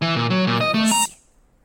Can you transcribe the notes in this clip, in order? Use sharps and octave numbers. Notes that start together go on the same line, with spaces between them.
E3
A#2
F#3
A#2
D#5
A3
A#5